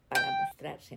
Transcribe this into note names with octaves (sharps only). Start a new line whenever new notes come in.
G5